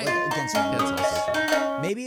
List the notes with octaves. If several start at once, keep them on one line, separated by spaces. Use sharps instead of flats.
F4 D#5
D#4 A#5
C#4 D#5
C#4 D#6
C#4
D#5
C#4
D#5
D#4
D#4
C#4 D#5